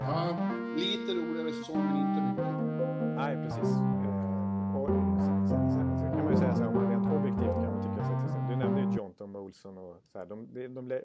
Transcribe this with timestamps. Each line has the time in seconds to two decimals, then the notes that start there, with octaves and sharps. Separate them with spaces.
0.01 C3
0.13 D#3
0.26 F3
0.38 G3
0.50 A#3 F4
1.75 G3 D#4
2.37 D#3 C4
2.58 A#3
2.79 C4
2.99 A#3
3.51 A#2
3.62 C3 G3
3.93 G2
4.88 F2 G3
5.19 G2
5.49 F2 C3
5.70 G2
5.81 F2
6.12 G2 D#3
6.29 G3
6.32 G2 F3
6.53 A#2 A#3
6.74 A#2 G3
7.05 A#2
7.37 F2 A#3
7.46 C4
7.56 A#3
7.68 G2
7.99 C3
8.25 D#3
8.31 C3
8.62 A#2 G3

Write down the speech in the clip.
ja, lite roligare säsong men inte mycket. Nej, precis. Eh, och sen, sen, sen, kan man ju säga så här, om man rent objektivt kan man tycka så här, till exempel, du nämnde ju Jonton Molson och så här, de, de, de